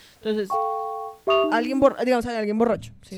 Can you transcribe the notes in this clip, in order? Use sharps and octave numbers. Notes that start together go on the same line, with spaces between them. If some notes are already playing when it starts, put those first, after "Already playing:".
A4 F5 G5 C#6
G4 E5 C#6 D#6 F7
D#4